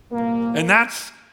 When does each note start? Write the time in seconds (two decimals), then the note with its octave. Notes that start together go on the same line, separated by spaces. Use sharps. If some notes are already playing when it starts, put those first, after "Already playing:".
0.12 C2 A#2 A#3